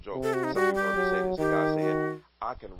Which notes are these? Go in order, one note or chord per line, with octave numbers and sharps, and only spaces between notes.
C3
A4
F#4
D#4
G3 F#4
G4
F#3
D#3 G4
F#4